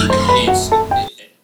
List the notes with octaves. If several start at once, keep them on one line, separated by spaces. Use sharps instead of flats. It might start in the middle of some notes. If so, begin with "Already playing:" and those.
Already playing: F#2 D#3 A3
C5 C6
B4 B5
F#4 F#5
A4 A5
G5